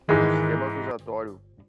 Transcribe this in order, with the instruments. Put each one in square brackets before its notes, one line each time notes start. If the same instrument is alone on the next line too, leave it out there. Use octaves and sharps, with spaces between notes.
[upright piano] G#2 E3 G#3 [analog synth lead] D#3